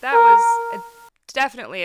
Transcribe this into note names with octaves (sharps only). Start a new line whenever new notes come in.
A#4